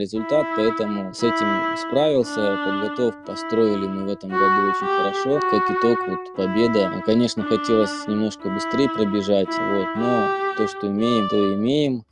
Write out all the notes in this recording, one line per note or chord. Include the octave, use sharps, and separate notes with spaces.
E4
E4
D4
E4
F#4
G4
F#4
E4
D4
E4
E4
G4
D5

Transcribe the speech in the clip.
результат, поэтому с этим справился, подготовку построили мы в этом году очень хорошо, как итог, вот победа, конечно, хотелось немножко быстрее пробежать, бежать. Вот. Но то, что имеем, то имеем.